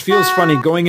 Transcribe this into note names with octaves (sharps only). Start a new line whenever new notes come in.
F#4